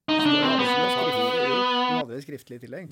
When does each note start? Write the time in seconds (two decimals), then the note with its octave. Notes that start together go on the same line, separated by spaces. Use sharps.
0.09 D#4
0.19 D#4
0.26 D4
0.42 C4
0.59 B3